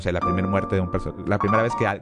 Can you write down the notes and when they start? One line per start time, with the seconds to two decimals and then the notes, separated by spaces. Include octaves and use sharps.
0.21 G2 F3 A#3 C#4 D6
1.40 C#6
1.48 D6
1.54 C#6
1.70 A#5